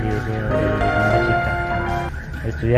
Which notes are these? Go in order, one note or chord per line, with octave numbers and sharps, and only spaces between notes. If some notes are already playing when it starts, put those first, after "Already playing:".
Already playing: B2 F#5
C3 D#3 D#5
F5
F#5
F5
A#2 F3 F5
A2 F3 F5
G5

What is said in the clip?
y eso ya digo, más chica. Estuve